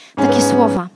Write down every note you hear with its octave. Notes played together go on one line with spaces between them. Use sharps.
G#2 C#4
B3
C#4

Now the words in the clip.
takie słowa.